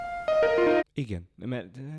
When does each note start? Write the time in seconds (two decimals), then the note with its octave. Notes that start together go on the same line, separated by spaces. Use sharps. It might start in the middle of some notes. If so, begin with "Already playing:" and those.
Already playing: F5
0.28 D#5
0.43 A#4
0.58 F4
0.66 D#4